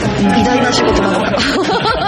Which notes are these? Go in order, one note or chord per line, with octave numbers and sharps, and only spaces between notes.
A#3 C#4 F5 G5 G#5
B3 A4 E6 A#6
D4 F4 F#4 D5 B5
F6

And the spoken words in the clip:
もう偉大な仕事だった。